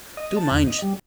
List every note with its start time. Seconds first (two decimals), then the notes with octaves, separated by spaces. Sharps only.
0.17 D#5
0.36 A5
0.51 E2
0.67 D#5
0.82 G3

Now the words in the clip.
Du meinst,